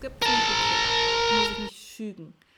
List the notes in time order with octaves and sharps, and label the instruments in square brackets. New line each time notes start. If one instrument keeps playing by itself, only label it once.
[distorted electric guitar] A#4 A5